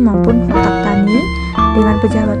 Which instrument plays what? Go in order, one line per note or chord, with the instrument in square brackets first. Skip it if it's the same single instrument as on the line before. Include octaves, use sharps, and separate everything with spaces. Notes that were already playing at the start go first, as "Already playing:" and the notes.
[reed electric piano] F3
[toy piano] E4 A#4 [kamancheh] C#5 F#5
[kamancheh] C6
[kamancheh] A5 [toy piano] C#6 D6